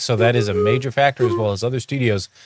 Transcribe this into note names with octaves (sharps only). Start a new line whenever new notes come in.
F#4
G#4
G#4
F#4
F4